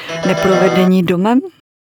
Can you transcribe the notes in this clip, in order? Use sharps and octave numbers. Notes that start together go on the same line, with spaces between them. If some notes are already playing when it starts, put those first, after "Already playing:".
E3
E3 G3
E3 G3
B2 G3
B2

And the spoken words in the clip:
neprovedení domem?